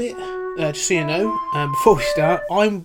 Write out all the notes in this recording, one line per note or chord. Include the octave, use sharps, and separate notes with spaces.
F#4
E4
C6
D5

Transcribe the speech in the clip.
it, uh, just so you know, uh, before we start, I'm